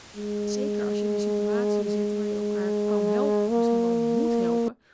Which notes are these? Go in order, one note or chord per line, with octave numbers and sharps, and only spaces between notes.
G#3
G#3
A#3